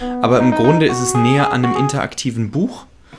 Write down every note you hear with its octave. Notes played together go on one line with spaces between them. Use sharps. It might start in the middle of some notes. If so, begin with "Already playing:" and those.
Already playing: B3
D#4
D#4
D#4
F#4
G#4
G#4
F#4
G#4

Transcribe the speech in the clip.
aber im Grunde ist es näher an einem interaktiven Buch